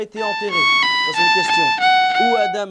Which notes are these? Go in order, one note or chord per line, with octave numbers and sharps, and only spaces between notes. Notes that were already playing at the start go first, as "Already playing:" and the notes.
A5
C#6
B5
A5
A5
F#5
F#5